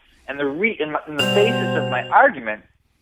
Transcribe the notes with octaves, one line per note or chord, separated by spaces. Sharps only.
B2 G3 C5 F7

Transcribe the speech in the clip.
And the re- and, my, and the basis of my argument